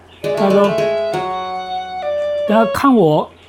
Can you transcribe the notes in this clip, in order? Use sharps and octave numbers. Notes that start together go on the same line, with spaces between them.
G#3 D5
A3 E5
G#3 D5
A3 D5 E5
G#3
F#3 F#5
D5
C#5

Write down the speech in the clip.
他说：“他看我